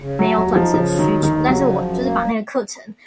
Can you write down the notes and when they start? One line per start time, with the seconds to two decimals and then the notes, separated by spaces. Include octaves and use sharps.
0.02 C#3
0.19 F#3 A3
0.38 D#2 F#3
0.56 F3 D#4
0.74 C#3 F3
0.93 F#3
0.99 D#3
1.11 D#2
1.23 D#3
1.30 D#2
1.48 C#3 F#3
1.66 F3
1.84 F#2
2.03 A#3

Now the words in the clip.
没有转职的需求，但是我就是把那个课程。